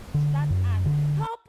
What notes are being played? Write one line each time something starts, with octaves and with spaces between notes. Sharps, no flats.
D3
F#2
D3